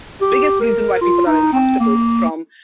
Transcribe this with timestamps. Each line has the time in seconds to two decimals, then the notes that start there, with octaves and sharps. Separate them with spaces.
0.21 G4
0.61 A#4
1.01 F4
1.26 D#4
1.53 C4
1.80 A#3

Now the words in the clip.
biggest reason why people are in hospital from